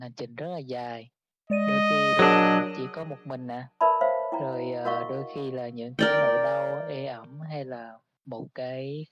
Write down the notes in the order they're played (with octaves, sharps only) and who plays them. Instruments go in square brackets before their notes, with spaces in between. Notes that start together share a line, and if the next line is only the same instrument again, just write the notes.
[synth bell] G#3 D5 D#7 [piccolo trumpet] D#5
[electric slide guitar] F#3 D4 [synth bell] G#4 A#4
[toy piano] A#4 B4 D5 E5 A5 B5
C5 C#5 E5 F5
E4 G5 A#5
F#4 A#4 D#5 F5 F#5 C#6
[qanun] A#4 D5 G5